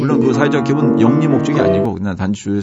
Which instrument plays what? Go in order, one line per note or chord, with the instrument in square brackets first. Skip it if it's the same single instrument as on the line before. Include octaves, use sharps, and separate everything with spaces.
[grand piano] C3 [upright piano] A#3 C#4 E4 A4
[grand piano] C#3
C#3
[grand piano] D3 [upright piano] A#3 C#4 E4 A4
[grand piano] D3
D#3
[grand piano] D3 [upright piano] C4 D#4 G4 B4 E5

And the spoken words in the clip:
물론 그 사회적 기업은 영리 목적이 아니고 그냥 단지.